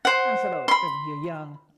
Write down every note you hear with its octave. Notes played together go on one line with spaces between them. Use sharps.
C5 F#5
B5 C6